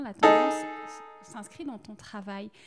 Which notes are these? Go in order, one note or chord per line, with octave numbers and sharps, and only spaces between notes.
D#4 G#4 A4